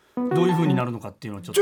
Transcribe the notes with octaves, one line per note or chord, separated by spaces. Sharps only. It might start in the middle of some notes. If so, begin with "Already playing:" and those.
B3
F#4
A5
F#3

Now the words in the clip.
どういう風になるのかっていうのはちょっと。